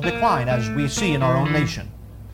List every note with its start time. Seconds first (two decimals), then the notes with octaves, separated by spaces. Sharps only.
0.04 A#3
0.51 A3
0.98 A#3
1.22 E3
1.41 D#3
1.45 E3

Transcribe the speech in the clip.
decline as we see in our own nation.